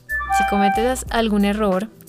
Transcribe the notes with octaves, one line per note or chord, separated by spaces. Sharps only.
A6
D6
G5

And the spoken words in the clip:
Si cometes algún error,